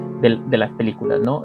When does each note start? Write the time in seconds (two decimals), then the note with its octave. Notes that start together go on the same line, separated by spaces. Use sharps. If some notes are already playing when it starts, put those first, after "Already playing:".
Already playing: C#3 F3 A3 C#4 F4 F#4
1.04 G#4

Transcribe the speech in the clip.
de, las películas, ¿no?